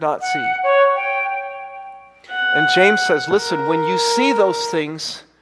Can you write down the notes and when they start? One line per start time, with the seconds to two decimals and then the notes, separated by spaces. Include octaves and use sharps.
0.21 F#5
0.63 C#5
0.96 G5
2.31 F#5
3.39 A#4